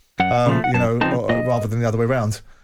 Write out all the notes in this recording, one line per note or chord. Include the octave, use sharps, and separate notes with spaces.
F#2 F#5
C#3 F3 A3
F#5
F#2 A5
C#3 F3 C4 D#4 A5
A#2 D#5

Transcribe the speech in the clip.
um, you know, or, rather than the other way around.